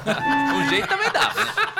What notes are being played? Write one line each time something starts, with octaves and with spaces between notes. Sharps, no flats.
C#4 A5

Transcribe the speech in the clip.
Um jeito também dava, né?